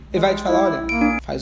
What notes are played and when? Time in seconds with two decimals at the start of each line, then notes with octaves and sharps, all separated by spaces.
0.08 G#3
0.48 E4
0.89 A#3 D7
1.01 D4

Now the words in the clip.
ele vai te falar, olha, faz